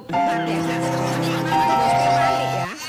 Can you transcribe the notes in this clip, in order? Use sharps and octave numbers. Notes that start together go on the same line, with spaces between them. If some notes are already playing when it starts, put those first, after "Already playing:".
G3 F5 A5
E3
E3
C3
C3
G3
E3
C3
C3 G5 A#5
C3 E5 G5
G5
C3 F5
C3 F5
C3 E5 G5
C3